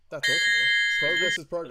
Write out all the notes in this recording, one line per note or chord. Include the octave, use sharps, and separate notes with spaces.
G#6 A#6 C7 G7
G7